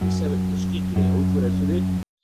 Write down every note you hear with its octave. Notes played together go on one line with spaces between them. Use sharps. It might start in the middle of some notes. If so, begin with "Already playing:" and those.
F#2
F#2